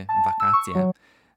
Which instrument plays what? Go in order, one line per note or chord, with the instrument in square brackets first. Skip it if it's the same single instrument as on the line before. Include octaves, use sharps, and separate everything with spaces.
[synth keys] A5
E6
C#6
F#3